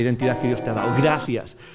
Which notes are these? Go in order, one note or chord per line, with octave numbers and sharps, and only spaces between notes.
C3 D#3 E3 D5 F#5 A#5
B3 C4 A#4 B4